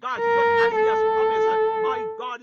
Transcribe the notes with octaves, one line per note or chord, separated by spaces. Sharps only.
A#4
A4